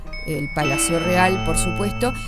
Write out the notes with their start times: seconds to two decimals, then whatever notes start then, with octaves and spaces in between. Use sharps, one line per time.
0.13 C#7
0.62 E4 D5 E6 E7
1.04 A2